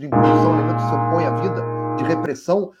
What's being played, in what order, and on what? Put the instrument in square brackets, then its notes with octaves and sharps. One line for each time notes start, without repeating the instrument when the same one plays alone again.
[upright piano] A#2 G#3 D#4